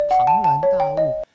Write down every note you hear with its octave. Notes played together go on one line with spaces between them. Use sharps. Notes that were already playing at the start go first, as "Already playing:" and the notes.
Already playing: D5
F#5
A5
A5
C#5
G5
D#5